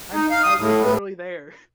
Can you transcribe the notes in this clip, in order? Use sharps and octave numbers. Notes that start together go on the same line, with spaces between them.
D#4
F5
D#6
A2
B3